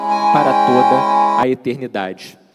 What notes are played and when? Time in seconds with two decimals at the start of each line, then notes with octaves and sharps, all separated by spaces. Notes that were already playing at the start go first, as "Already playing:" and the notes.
Already playing: G#3 C#4 E4
0.10 G#5
0.35 G5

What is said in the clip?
para toda a eternidade.